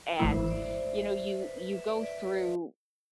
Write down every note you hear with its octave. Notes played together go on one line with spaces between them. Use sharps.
G#1 G#2 E3 A3 E4 C5
E5
D5
C5
B4
B4
E5
D5
B4
B4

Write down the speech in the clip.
And, you know, you, you go through